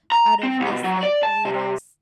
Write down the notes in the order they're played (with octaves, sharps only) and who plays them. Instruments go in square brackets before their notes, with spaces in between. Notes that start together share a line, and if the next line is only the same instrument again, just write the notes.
[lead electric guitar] A#5
C4
C2
B2
F#3
D5
A5
C3